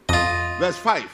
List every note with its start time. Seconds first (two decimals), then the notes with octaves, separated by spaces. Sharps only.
0.09 F2 F4 D#5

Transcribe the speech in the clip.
Verse 5.